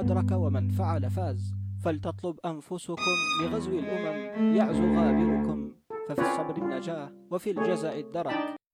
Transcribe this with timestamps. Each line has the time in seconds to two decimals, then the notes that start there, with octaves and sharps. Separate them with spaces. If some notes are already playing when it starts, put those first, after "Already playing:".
0.02 G2 B3
2.99 D#6
3.43 E2
3.80 G#3
4.34 A3
4.69 D2
5.90 A4
6.18 C4 C#4 F4 B4 C#5 D5
6.57 G3 F4
7.56 A3 G#4 C#5
8.28 D4 D#4 D5 G5 A5 B5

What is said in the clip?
أدرك ومن فعل فاز فلتطلب أنفسكم لغزو الأمم يعزو غابركم ففي الصبر النجاة وفي الجزع الدرك